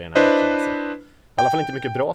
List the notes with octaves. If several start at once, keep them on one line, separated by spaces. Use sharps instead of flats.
D4 E4 B4 C5 D#5
G5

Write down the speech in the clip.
i den här matchen, Lasse. I alla fall inte mycket bra